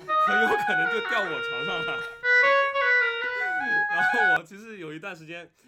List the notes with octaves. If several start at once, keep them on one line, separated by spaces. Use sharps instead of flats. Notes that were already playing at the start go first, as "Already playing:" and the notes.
D#5
F#5
G#5
F#5
A#4
F#4
A#4
B4
C#5
C#5
B4
A#4
B4
F#5
G#5
G#5
F#5
G#5
F#5